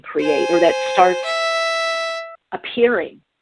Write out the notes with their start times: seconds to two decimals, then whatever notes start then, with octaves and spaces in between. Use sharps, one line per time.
0.20 C5 G#5
1.24 E5